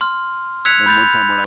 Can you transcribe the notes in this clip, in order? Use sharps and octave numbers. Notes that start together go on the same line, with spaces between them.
C6 F6
E6 F#6 G#6 B6 C#7 F7
B5 G6 A6 F7